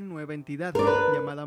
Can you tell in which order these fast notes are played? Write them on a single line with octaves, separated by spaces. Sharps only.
A#4 D5 D4 B4